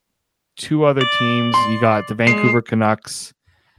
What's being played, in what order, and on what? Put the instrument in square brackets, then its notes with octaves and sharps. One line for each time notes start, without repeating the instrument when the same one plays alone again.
[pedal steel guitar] D5
[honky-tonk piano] C6
[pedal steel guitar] G#3 [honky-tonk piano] C7